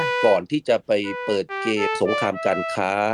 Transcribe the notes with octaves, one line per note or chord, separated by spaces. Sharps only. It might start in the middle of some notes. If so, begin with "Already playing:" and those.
Already playing: B4
B4
G4
A4
D5
E5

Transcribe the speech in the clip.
ก่อนที่จะไปเปิดเกมสงครามการค้า